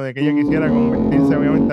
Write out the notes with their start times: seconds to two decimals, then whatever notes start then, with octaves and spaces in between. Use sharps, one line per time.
0.21 D3
0.47 C2
0.65 D#2
0.92 F1
1.12 C#3
1.36 C#2
1.53 F#1